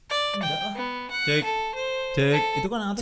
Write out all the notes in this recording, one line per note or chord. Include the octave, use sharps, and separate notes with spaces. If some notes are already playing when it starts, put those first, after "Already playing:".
D5
G5
B3
F#5
A4
C5
A4